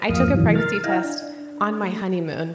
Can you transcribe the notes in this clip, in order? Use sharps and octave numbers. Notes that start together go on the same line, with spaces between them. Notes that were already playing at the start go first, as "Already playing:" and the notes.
E2 G2 F3 A#3 F5 D#6
C3 D#3 E3 F#3
A#4 C6 F6 A6
E4 D#5 F5 G5 G#5 A#5
D4
A3